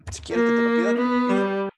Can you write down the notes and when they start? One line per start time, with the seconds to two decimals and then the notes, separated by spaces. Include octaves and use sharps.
0.32 A#3
0.96 B3
1.29 G3